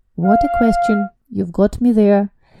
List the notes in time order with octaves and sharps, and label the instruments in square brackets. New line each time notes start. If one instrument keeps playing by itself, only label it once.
[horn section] F5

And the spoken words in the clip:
What a question! You've got me there.